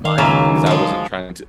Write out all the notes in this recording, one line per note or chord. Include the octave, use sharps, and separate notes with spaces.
D#3 F5
C#2 F#2 C#3 A#3 E5
F3 G#3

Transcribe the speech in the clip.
fine because I wasn't trying to.